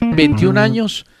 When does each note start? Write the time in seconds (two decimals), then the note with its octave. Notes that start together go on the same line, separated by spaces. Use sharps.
0.02 A#3
0.12 D#3
0.22 D4
0.32 G#2
0.42 C3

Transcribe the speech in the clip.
21 años,